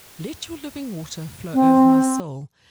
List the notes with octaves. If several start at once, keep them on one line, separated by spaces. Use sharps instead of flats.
C4